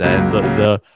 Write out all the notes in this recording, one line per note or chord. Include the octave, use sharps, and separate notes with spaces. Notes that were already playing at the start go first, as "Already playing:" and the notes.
C#2 C#3 F#3 A#3
C#3 F#3 A#3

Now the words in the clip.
And the the